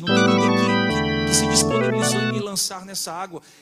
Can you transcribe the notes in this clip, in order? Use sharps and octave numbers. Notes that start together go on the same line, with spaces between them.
A2 G3 B3 E6 G6
D6 F#6
C#6 E6
B5 D6
A5 C#6
G5 B5
E2 D3 A3
B2 A3 A4 C#5
G4 B4
A4
D5 F#5
F#5 A5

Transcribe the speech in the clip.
Não tem ninguém que, que, que se disponibilizou em me lançar nessa água.